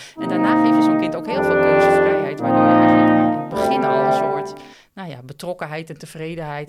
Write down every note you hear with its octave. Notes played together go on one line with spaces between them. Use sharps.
C2 C3 D#3 A#3 D#4
F2 D#3 G3 D4
A#2 F3 C4 D#4
D2 C3 G3